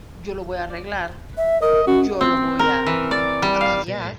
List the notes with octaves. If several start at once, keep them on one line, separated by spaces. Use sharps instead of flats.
E5
A#4 D#5
C#4 F#4
C4
A#4
E3
D5
G3
F5